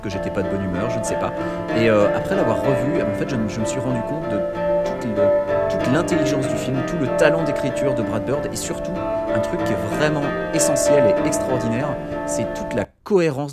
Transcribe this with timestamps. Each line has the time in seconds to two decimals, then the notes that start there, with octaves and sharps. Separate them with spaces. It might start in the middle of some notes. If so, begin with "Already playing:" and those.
Already playing: A3
0.11 D3 F3 C4
0.42 A2 G3 C4
0.74 F3 A3 D#4
1.05 F3 A#3 D4
1.37 A2 F3 C4
1.68 D#3 A#3 F4
2.00 D3 F3 C4
2.31 F3 A3 D#4 G4
2.63 G2 D3 G3 A#3
2.95 C3 G3 C4
3.27 G2 F3 C4 F4
3.58 A2 G3 D4 G4
3.90 F3 A3 C4
4.21 A#2 F3 C4 F4
4.53 A#2 F3 A#3 D4
4.84 C3 G3 C4 F4
5.16 A#2 G3 D4 F4
5.48 G2 D3 A3
5.79 G2 F3 A#3 D#4
6.11 C3 D#3 A#3
6.43 C3 D#3 A#3
6.74 F3 A#3 D#4 G4
7.06 A#2 F3 A3
7.37 D3 A3 D#4 G4
7.69 D#3 G3 D4
8.00 D3 F3 C4
8.33 G2 D3 F3 C4
8.63 F3 A3 D4
8.95 A2 A3 C4
9.27 A2 G3 D4 F4
9.59 A2 F3 A#3 F4
9.90 F3 A#3 D#4 G4
10.22 F3 A#3 D#4 G4
10.53 D#3 A3 D4
10.85 A#2 G3 D4 G4
11.16 G2 D#3 A3 C4
11.48 D#3 A3 D#4 G4
11.79 D3 F3 A#3
12.11 A#2 F3 A3 D4
12.43 F3 A3 D4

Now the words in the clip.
que j'étais pas de bonne humeur, je ne sais pas. Et après l'avoir revu, en fait, je, me- je me suis rendu compte de toute le toute l'intelligence du film, tout le talent d'écriture de Brad Bird et surtout un truc qui est vraiment essentiel et extraordinaire, c'est toute la cohérence